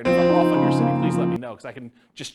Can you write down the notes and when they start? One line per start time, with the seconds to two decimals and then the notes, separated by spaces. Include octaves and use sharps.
0.05 F3 C4
0.29 D#4
0.54 C#3
0.79 A#3
1.04 F3